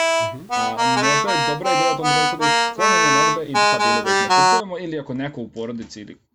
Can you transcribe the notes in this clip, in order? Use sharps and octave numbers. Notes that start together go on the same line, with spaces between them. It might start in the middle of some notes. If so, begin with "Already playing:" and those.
Already playing: E4
B3
A#3
G#3
A3
A#3
C4
B3
A#3
A3
G#3
G#3
G3
F#3